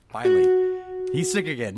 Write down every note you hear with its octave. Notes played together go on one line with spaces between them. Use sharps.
F#4